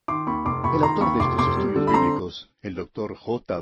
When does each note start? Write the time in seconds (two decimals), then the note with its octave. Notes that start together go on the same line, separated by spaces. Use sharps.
0.08 D#3 C6 D6
0.27 D#2 B5 C#6
0.45 F1 C6 D6
0.64 F1 B5 C#6
0.83 D#3 A#5 C6
1.01 D#2 B5 C#6
1.20 F1 C6 D6
1.38 F1 C6 D6
1.57 G3
1.76 D3
1.87 B5
1.94 C4 A#5 C6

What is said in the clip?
El autor de estos estudios bíblicos, el doctor J.